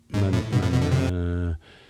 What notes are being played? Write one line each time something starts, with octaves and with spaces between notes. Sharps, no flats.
G#2
A2
B2
A2
B2
D3
C3